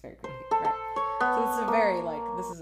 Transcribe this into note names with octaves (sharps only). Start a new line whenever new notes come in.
C5
A4
A4
C#5
B3
A#3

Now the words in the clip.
very creepy, mm-hmm. right? So it's a very like this is